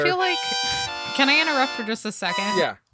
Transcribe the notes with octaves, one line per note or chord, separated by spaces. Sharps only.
B4 G5
B3 D4 F4 F5 A5
F#4 D#5 B5